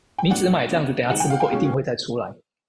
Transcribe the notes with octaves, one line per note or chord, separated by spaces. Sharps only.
G5
A2 F#3 B3 D4 F#5
C#3 F#3 B3 D4
C3 D#3 G#3 C4 D#4 F#5
G5
F5
G5
B2 G#3 C#4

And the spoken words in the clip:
你只买这样子，等下吃不过一定会再出来。